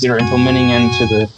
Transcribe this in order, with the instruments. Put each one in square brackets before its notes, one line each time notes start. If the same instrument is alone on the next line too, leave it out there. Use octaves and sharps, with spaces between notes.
[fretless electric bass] F#2 G#3 A3 [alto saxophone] F#4 [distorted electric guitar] G#5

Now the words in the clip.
they're implementing into the